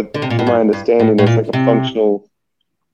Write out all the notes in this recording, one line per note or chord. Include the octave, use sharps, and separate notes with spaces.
D3
C3
A#2
A2
G2
G2
A2
A2
A#2
C3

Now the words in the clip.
I, from my understanding, it's like a functional